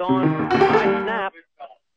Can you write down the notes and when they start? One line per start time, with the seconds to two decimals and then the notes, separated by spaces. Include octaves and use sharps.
0.09 C3
0.23 D#3
0.39 D#2
0.51 F#4
0.54 D#2
0.61 G4
0.70 D#2 A4
0.85 G3